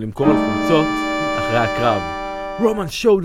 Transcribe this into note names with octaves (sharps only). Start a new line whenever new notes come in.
G3 A3 D#4 G#4 D5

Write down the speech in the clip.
למכור על חולצות אחרי הקרב. רומן showed